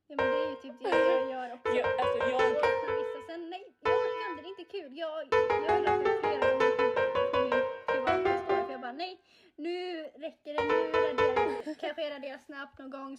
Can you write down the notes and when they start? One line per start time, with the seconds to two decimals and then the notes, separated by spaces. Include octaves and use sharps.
0.19 A#4 C5
0.92 A#4 C5
1.65 A4 B4
1.84 A#4 C5
2.02 B4 C#5
2.20 A#4 C5
2.39 A4 B4
2.63 A#4 C5
2.88 A4 B4
3.85 A4 B4
5.32 A4 B4
5.50 G#4 A#4
5.68 F#4 G#4
5.87 F#4 G#4
6.05 G4 A4
6.23 G#4 A#4
6.42 A#4 C5
6.60 A4 B4
6.79 A4 B4
6.96 A#4 C5
7.15 B4 C#5
7.33 B4 C#5
7.52 A#4 C5
7.88 A#4 C5
8.07 E4 F#4
8.25 F4 G4
8.49 F4 G4
10.58 A#4
10.69 A4 B4
10.94 A4 B4
11.18 A4 B4
11.36 G#4 A#4